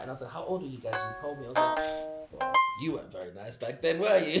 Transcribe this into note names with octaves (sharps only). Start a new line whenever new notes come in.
F#4 C#5
B2 A3 D#4
D#3
C4
C6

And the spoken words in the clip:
And I was like, how old are you guys? And you told me, I was like, well, you weren't very nice back then, were you?